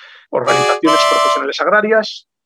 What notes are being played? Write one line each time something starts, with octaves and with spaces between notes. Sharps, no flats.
F#4 G#4 D5
D5 E5 C6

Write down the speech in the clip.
organizaciones profesionales agrarias,